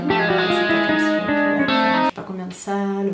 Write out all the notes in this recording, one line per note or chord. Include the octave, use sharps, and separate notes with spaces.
A3 G4
G#3
G3 F#4
G#3
F4
E4
D#4
D4
C#4
A3 C4
D#4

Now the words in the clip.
euh, c'est pas comme si j'avais pu aller faire, je sais pas combien de salles,